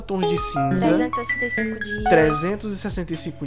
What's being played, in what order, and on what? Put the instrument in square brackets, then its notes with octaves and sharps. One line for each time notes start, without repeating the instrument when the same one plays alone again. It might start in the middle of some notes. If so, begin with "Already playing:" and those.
[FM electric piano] G#4
D#6
F5
F#3
D#4
C#6
B6
A3
G#6
F#5
D#6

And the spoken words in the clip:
tons de cinza. 365 dias. 365